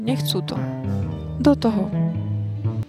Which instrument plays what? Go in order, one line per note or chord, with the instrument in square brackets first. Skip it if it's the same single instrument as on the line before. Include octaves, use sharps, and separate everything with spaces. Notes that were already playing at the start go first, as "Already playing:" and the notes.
[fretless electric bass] D3
C3
G2
D#2
G#3
E3
G#2
A2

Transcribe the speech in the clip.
Nechcú to. Do toho.